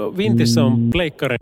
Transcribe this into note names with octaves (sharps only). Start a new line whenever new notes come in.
A#2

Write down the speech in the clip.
vintissä on pleikkari,